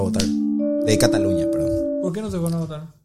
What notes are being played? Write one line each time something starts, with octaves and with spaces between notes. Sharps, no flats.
A3
D4
D4
D5
E4
E4
D5
D5
D5
C#4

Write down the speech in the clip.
votar. De Cataluña, perdón. ¿Por qué no se fueron a votar?